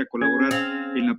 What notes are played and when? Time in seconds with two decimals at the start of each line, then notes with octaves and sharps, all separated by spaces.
0.21 C#4 G#4 G#6
0.51 C4 F5